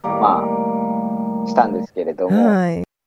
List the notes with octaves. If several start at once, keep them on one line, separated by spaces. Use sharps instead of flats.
A2 D#3 G3 A#3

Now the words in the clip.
まあ、したんですけれども、はい、